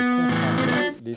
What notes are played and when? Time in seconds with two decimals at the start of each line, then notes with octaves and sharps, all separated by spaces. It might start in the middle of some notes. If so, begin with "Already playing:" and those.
Already playing: B3
0.29 A2 E3
0.57 C4
0.67 B3
0.72 E4
0.76 D4